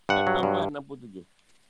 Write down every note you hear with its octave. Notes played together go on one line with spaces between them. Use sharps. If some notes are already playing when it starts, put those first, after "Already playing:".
G2 F#5
F#3
G2